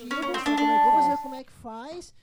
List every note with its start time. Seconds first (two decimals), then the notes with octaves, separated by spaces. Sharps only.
0.11 C#4
0.22 C#4
0.34 C4
0.46 D4
0.58 D4